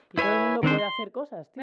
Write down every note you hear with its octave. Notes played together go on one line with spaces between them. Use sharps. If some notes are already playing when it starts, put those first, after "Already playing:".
E4 B4 C#5 E5 G#5
D#3 C4 D4 C5
C6